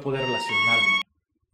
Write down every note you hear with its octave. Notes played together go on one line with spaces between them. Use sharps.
A#5
C#6